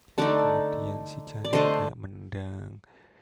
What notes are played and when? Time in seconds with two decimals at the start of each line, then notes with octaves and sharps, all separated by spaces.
0.18 D3 A3 D#4 D5 F#5
1.44 D5
1.53 D3 A3 D4 C5 D#5